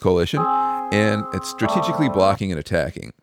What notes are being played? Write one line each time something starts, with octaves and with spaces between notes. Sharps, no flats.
C4 G#4
G3 A3